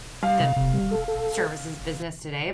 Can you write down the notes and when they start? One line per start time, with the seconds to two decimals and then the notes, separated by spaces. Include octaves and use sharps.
0.23 G3 F5
0.40 C3
0.56 C3
0.74 G3
0.91 A4
1.08 A4